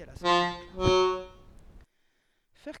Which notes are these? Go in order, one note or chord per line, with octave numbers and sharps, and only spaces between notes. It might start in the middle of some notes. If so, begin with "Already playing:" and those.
F3
F#3